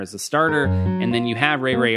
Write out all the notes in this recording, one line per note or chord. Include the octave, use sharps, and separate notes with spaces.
A#4
F#2
F#3
F4
A#3